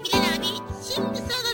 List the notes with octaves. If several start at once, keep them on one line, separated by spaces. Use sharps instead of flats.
A2 G3 B3 G5 B5
A2 G3 B3